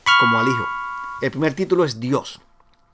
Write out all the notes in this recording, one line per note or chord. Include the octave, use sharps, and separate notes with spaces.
B5 C#6 F6